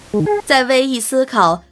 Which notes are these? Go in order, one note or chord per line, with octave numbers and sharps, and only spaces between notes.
G#3
D#3
G#4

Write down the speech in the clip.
再微一思考。